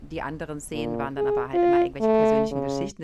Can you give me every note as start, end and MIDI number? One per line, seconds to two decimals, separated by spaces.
0.74 1.03 46
1.18 1.41 68
1.54 1.83 65
2.01 2.46 57
2.51 2.84 49